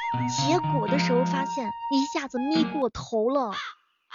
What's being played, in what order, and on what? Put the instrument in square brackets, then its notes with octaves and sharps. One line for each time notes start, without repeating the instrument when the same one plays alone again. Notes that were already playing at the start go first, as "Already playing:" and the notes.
Already playing: [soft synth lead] A#5
[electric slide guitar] B2
C#3
D#3
F3 G#3
[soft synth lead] G#5
[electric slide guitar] F#3 A#3